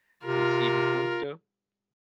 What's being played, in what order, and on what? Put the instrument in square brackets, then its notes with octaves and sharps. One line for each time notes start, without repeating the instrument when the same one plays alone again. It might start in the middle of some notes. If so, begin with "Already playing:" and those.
[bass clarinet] C3 [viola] F4 A#4